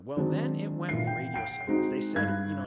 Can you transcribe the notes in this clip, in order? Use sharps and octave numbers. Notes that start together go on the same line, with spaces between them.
D#3 F#3 G#3 C4 D4 D#4
A#2 E3 C7
G5
G5 C7 D7
G#3 C4 D#4 F#4
G2 F#6 G#6